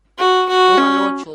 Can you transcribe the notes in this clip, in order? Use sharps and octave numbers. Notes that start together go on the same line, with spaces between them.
F#4
F#4
C#4